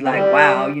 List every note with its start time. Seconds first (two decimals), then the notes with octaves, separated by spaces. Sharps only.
0.05 C4
0.10 D3
0.16 G3